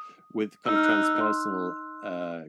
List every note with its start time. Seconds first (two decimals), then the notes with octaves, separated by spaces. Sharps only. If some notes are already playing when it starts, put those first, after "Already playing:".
Already playing: D#6
0.66 D#4 E6
0.75 F6
0.84 F#6
1.03 E6
1.21 C6